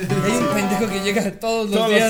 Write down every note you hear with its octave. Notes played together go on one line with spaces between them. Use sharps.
D3
G3 E4
D4
G3 C#4
B3 D4
G3
G3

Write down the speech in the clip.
Y hay un pendejo que llega todos los Todos los días.